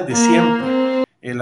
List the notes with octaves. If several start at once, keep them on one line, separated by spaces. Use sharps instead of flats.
A#3
C4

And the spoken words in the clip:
desde siempre. El